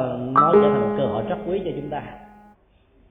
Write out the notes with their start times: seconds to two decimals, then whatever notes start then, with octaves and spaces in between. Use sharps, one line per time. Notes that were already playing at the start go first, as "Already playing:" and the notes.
0.36 D6 E6
0.53 G#3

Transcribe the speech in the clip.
nó trở thành một cơ hội rất quý cho chúng ta.